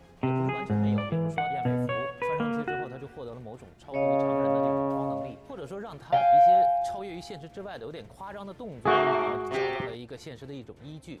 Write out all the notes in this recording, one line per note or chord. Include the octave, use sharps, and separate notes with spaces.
C3
G#4
G#2
D5
E3
F#5
B2
C#5
B4
A#3
F#4
C#3 C#5 D#5 F5
F5 G5 G#5
G#2 A3 A#3 F#4 G#4
C3 G4